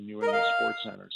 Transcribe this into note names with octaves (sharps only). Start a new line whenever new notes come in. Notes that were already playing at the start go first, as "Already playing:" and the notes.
A#4
D#5
F5